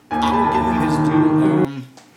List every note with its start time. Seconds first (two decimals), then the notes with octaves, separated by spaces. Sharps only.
0.11 D#2 G#5
0.23 B5
0.33 A5
0.44 D#2
0.55 A5
0.78 D#3
1.11 D#3
1.44 F#3